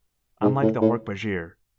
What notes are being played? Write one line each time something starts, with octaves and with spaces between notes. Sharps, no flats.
G#2
A2
A2